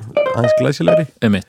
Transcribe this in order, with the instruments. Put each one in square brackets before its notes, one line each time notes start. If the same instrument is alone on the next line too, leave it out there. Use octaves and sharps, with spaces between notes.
[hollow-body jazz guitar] D5
C5
D#5
D#5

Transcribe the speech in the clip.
aðeins glæsilegri.